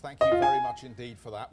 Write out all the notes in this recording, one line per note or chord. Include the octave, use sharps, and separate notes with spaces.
D#5
F4
G#5